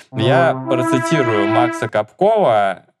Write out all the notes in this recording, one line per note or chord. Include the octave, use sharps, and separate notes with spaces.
C3
E4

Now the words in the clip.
Я процитирую Макса Капкова.